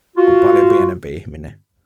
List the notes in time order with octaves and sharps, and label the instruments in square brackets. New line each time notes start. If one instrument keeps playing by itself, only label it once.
[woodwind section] F4 F#4